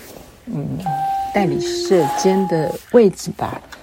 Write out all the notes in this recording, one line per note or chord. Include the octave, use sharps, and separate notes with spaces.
G5
F4
G#5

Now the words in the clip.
嗯代理社监的位置吧，